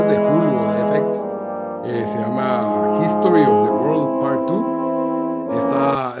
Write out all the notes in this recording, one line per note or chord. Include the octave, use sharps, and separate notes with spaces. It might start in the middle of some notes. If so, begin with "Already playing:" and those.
Already playing: E2 E3 G#3
G2 F3 G3 A#3
G#3
G#2 F3
G#3
C4 E4
E2 E3
F2 E3 A#3 C#4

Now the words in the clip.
es de Hulu o de FX, eh, se llama History of the World Part 2. Está,